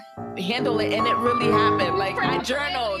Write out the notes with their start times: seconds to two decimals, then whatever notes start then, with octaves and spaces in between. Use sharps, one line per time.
0.17 A#1
0.58 G#2 D#3 G#3
0.99 A#1 C#6
1.26 D6
1.40 G#2 D#3 G#3
1.53 C#6
1.81 F1 C#6
2.22 C#3 F3 A3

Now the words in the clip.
handle it. And it really happened. Like i journaled.